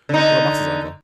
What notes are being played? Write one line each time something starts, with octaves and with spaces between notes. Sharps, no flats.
D3 D#4